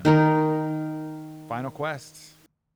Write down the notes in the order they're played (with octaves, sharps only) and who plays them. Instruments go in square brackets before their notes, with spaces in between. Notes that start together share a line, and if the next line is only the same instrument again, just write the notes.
[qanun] D#3 D#4 A#4